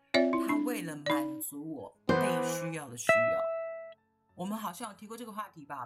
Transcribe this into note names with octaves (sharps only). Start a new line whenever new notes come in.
C4 F4 C#5 D5 E5
E4
D4
D#4 D5
E3 B3 C5
E5